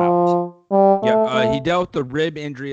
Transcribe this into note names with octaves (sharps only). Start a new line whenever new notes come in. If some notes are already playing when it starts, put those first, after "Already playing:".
Already playing: F3
G3
A3
A3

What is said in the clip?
out. Yep. Uh, he dealt the rib injury.